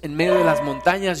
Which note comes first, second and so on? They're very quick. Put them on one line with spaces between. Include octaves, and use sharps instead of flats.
D#5 D5 C6 B5